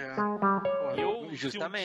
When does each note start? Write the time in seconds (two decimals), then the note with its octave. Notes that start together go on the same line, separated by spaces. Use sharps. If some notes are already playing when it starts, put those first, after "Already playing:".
0.17 G#3
0.42 G3
0.65 C#5
0.98 G#4